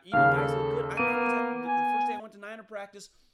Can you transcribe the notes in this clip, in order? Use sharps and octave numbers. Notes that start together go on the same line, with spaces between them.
D#2 C#3 F5
A4
A#3 B3 D7 D#7
G#5